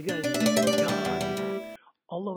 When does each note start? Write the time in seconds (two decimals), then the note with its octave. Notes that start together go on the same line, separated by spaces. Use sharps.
0.09 D4
0.24 D4 D5
0.34 E5
0.40 A3
0.46 D5
0.56 G3 E5
0.62 C5
0.67 D5
0.73 D4
0.78 D5
0.88 G3 E4
1.05 E2
1.21 G3
1.37 D2